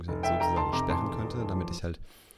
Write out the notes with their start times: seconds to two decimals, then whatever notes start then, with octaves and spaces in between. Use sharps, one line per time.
0.08 F1
0.23 F1 E5 G5
0.40 F1 G5 A#5
0.57 F1 A5 C6
0.73 C3 A#5 D6
0.90 E2 A5 C6
1.06 F1
1.23 F1
1.39 E2
1.55 F3